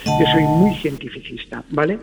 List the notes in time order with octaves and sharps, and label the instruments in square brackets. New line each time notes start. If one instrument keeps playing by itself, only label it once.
[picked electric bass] B1 D3 A3 [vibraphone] D#5 F#5 A5